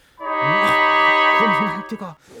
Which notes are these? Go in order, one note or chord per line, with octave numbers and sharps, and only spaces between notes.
D#4 G4 C#5 B5